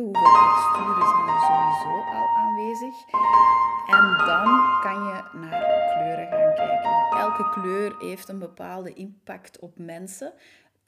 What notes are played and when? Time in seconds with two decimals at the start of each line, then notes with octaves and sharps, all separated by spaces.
0.15 A#5
0.25 C6
0.35 D#6
0.75 D#6
1.01 C6
1.28 A#5
1.43 G5
1.54 A#5
1.81 A#5
2.07 A#5
3.14 C6
3.23 A#5
3.33 C6
3.93 F6
4.19 D#6
4.46 C6
5.52 F5
5.61 D#5
5.70 F5
6.32 D#5
6.58 F5
6.85 A#5
7.12 D#6